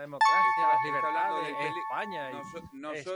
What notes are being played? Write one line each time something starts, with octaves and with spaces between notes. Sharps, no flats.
A5 C#6